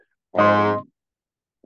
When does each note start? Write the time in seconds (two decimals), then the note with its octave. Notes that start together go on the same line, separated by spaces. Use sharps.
0.39 G#2 D#5 C6